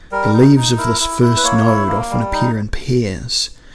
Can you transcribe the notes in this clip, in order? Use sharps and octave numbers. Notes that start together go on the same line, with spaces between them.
G3 A#4
D#4
D#4
E4 A#4
E4
E4
B4
A#3 C#5
E4
A#3
G3
D#4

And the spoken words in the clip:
the leaves of this first node often appear in pairs,